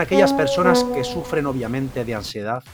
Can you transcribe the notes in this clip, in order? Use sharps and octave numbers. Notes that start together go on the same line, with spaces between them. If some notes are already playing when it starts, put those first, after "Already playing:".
C#4
B3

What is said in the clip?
aquellas personas que sufren obviamente de ansiedad